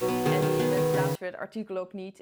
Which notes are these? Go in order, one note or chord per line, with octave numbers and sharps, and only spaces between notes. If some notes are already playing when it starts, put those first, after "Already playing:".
Already playing: B2 F#3 D#4
B3
D#3 G#4
D#3
B3 G#4
D#3
C#3